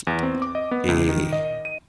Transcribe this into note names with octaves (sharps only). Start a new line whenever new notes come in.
E2
C4
D6
D#5
B3
C#2
D#3
D#5
D#7